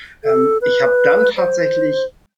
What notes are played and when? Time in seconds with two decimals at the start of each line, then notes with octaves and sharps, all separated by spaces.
0.24 A4
0.61 B4
1.37 C5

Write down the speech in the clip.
Ähm, ich habe dann tatsächlich